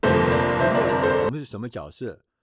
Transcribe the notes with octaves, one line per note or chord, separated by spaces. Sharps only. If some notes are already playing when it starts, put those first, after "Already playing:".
G1 F2 C3 F3 A#3 A4 C5
A#4 D5
C5 E5
A#4 D5
A#4 D5
A4 C5